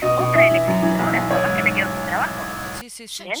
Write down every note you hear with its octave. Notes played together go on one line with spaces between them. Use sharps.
B2 D#5
B2
E3 E5
E3
F#2
E3
B1
B1
A1 C#5
G#2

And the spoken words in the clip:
es otra elección de horas, capaz que me quedo sin trabajo. Sí, sí, Yo, sí.